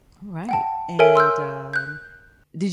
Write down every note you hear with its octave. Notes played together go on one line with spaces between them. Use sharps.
F#5 G5 A5
A4 A#4 C#5 E5 G#5 D7
C6 E6 F6 G6
F#6 G6